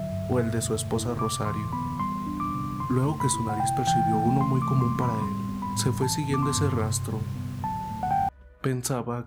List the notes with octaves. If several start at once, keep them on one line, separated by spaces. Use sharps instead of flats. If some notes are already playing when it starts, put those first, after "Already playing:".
Already playing: D3 F#3 E5
G2
B2
A3
E4
C3 D6
E3 C6
B3 B5
G3 C6
D4
D6
C3
D3 C6
A3
B5
E4
F#5
C3 G5
E3 G5
A3
C3 C6
D6
G3
C6
C4
B5
G3 C6
B3
B5
A2
E3 A5
B3 D6
C6
G2
C3
G3
B3
F#3 A5
A3
F#5
G5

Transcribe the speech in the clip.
o el de su esposa Rosario. Luego que su nariz percibió uno muy común para él, se fue siguiendo ese rastro. Pensaba